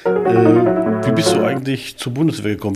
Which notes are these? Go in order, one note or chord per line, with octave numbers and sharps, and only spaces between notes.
F#3 A#4
G#4
F#3 F#4
F#4
F#3 D#4
F4
F#3 E4
E4
A2
A2
F#3 F4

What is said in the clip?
Äh, wie bist du eigentlich zur Bundeswehr gekommen?